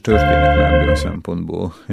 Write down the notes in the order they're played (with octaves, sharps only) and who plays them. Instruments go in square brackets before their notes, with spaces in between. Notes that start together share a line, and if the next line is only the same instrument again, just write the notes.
[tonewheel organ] D2 C5 [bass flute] F5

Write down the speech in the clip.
történet már ebből a szempontból